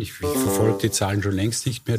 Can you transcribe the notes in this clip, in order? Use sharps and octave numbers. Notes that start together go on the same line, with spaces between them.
D3
C3
G2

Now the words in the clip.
Ich, ich verfolge die Zahlen schon längst nicht mehr.